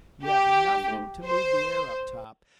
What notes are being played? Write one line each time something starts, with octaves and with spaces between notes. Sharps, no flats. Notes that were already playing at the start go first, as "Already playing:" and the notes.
G4
C5